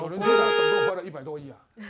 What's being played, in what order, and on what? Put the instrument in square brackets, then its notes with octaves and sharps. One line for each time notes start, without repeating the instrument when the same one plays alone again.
[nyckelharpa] G#4 A#4